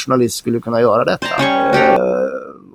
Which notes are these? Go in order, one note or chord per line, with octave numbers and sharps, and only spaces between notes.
C5 D5 A5 A#5
G3 C#4 C#5 C#6
F#4 G4 A4 A#5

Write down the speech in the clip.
journalist skulle kunna göra detta eh,